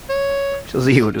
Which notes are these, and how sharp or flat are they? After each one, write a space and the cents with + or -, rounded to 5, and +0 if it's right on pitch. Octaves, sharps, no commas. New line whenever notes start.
C#5 +5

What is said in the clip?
Yo sí, boludo.